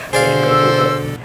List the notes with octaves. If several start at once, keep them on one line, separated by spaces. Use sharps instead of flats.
B2 D3 G#4 A4 C5 D5 F5
E6